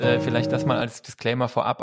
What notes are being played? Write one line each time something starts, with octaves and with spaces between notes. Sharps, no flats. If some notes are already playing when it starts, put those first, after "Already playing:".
G#2 D#3 F#3 C#5